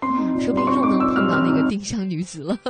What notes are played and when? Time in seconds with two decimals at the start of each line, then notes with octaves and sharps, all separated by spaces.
0.02 C4 C6
0.18 D#4
0.34 A#2
0.51 G3
0.57 C6
0.67 C4 C#6
0.83 D#4 D6
1.00 A#2 E6
1.16 G3 F6
1.33 C4 F6
1.49 D#4